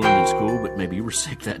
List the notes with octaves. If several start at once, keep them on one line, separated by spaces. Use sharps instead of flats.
E3 F#4 A#4 C5 G5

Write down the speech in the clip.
learned in school, but maybe you were sick that